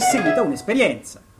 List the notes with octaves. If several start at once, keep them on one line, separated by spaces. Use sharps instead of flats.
F#5
F5
G#4
E5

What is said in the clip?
seguita un'esperienza.